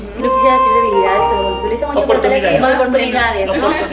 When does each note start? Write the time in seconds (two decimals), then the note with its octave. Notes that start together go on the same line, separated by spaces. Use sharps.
0.21 C5
0.93 A#4
1.06 G4
1.20 A#4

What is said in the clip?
y no quisiera decir debilidades, pero bueno, se utiliza mucho fortalezas y oportunidades, ¿no?